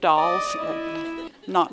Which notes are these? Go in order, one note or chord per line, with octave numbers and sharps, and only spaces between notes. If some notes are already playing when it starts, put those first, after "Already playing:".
D5 D#5
E4